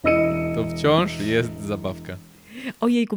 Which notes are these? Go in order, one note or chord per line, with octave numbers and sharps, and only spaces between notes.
E1 E4 D#5 E6 C#7 D#7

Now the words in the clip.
To wciąż jest zabawka. Ojejku,